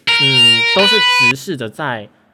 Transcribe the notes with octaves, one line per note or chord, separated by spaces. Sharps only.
A#4
B4